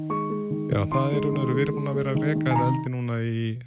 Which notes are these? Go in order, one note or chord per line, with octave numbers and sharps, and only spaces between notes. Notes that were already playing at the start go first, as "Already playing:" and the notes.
Already playing: D#3
G#3 C#6
G#3
D#3
D#3
D#4 C6
G#3
D#3
G#3
G#3
G#3
D#3
D#3
G#5
C3 A#5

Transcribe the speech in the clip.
Já, það er unöður, við erum búin að vera að reka þetta eldi núna í